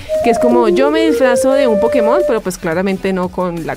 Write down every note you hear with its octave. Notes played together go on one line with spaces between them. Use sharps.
D#5
F5
D#5
F4
F4
A4
A4
A#4
C5
D5